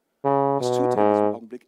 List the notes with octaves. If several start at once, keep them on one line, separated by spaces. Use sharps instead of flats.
C#3
B2
G#2